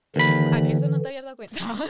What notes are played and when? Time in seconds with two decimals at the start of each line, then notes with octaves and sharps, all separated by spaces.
0.16 D#2 D3 E3 B5